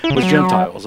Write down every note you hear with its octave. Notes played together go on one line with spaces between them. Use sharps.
E4
C#3
B3
F#3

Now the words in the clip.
was Gentiles.